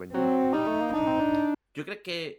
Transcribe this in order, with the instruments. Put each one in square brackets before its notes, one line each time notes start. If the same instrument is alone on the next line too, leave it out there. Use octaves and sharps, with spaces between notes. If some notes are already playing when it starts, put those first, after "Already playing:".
[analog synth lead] F#3 [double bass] C4
[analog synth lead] G3 [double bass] D#4
[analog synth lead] A3
A#3
[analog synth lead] D4 [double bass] D#4
[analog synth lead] C4
D4